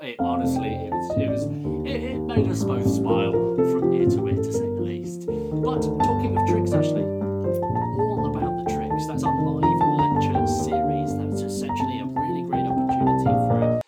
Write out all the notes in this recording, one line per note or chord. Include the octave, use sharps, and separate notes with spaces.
F2 F5
F1
G5
F2
F3 A5
D#5
A1
D5
D3
D#2
D#2
D#2
A1
G2
A1
F3 A#4
F3 A#4
C3 A4
F3 G4
F4
A1
G4
A1
A4
G1 A#4
F3
F3
D2 A#4
D#3
A#4
D2
G1 A5
G1
A5
F3
D#3 D5
G2
G2
F3 C5
A5
A#1
A5
A#5
A#1
A5
D2 A5
F3 G5
D2 G5
D#3 A5
F1
A5
D#3
F3 A#5
A5
D3
A#5
G1
A5
D#2 G5
D#2
F5
D3
G1
G2
G1
A#5
C3 A5
C3
A5
F3
C2 G5
G5
C3
G5
C2
A5
A#1 F5
A#2
D#5